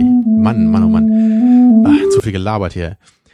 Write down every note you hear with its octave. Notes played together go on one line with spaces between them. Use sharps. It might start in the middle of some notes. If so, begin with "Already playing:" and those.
Already playing: B3
A3
A3
B3
A3
D4
G4